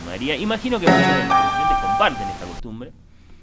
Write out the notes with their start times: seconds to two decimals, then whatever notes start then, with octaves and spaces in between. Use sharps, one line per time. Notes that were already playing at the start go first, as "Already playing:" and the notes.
0.86 C#3 F#3
1.30 G5 D6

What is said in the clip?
María. Imagino que muchos de nuestros oyentes comparten esta costumbre.